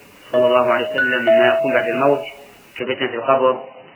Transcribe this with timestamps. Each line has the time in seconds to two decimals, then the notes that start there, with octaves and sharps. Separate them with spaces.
0.34 D#5
0.98 F#6
1.27 E5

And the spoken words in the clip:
صلى الله عليه وسلم مما يكون بعد الموت كفتنة القبر